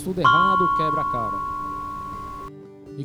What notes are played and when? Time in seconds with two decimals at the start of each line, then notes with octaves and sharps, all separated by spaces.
0.25 C6 C#6 F6